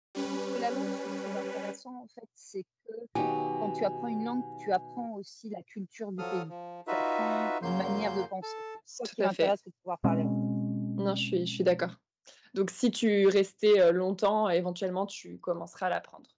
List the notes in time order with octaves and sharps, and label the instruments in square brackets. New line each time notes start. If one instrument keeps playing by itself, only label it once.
[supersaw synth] G3 C#4 B4
[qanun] B2 D#3 F#3 [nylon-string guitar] D#4 G4 [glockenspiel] G#5
[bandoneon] F3 F#3 A4 D#6 F6
F3
D#4 F4 F#4 B4 E5
F#2 C#3 F#3 A#3 C6 G6
A4 A5
[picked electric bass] B2 G#3 C4 C#4